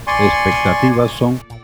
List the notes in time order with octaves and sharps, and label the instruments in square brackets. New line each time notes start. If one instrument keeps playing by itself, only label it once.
[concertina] D5 G#5 C6 C#6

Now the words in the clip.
expectativas son